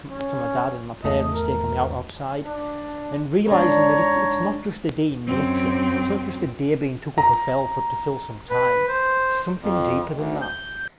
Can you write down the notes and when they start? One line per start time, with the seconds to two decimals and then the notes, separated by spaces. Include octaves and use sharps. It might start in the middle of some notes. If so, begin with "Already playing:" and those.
0.11 C#4
1.04 G#1 E2 A3 D#5
1.34 A#4
2.45 D4
3.48 G#2 D4 C#5 A#5
5.26 F#2 C4
7.18 A#5
8.50 B4
8.88 C5
9.61 F2
10.13 D2
10.42 G6